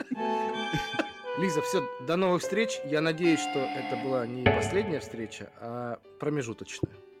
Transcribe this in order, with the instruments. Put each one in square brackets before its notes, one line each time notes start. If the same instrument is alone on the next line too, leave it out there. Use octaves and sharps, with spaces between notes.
[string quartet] A3 B3 F#4 A4 G#5 A5
G#5 D6 G6
[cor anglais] B4
[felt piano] C5
[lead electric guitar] C#2 F5 [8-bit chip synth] D4 [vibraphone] F#5
[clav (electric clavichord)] G#4 A4 C#5 D5 E5 F#5